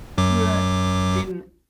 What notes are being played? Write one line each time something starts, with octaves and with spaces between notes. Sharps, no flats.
F#2 F#3 D6